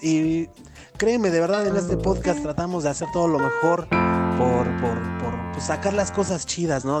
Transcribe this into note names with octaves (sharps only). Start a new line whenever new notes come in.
D#5
F3
A1
A#1
D4
A#5
A#4
F2 F3 A3 B5 E6 D7